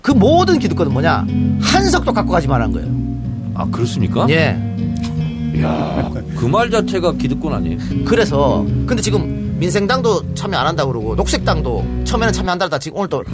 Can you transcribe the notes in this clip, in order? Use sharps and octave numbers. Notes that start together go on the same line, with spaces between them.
F#2 C#3 G#3 B3
F#2 C#3 G#3 B3
F#2 C#3 G#3 B3
F#2 C#3 G#3 B3
B1 B2 A#3 C#4
B1 B2 A#3 C#4
B1 B2 A#3 C#4
B1 B2 A#3 C#4
G#2 F#3 A#3
G#2 F#3 A#3
G#2 F#3 A#3
G#2 F#3 A#3
D#2 D#3 F#3 A#3
D#2 D#3 F#3 A#3
D#2 D#3 F#3 A#3
D#2 D#3 F#3 A#3
G#1 G#2 F#3 B3
G#1 G#2 F#3 B3
G#1 G#2 F#3 B3
G#1 G#2 F#3 B3
C#2 B2 G#3 C#4
C#2 B2 G#3 C#4
C#2 B2 G#3 C#4
C#2 B2 G#3 C#4
F2 C#3 F3
F2 C#3 F3
F2 C#3 F3
F2 C#3 F3
B1 B2 F#3
B1 B2 F#3
B1 B2 F#3
B1 B2 F#3